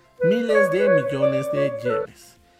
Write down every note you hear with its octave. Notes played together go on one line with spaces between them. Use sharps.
B4
D5
C#5
B4
C#5
D5
C#5
B4
A4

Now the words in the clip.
miles de millones de yenes,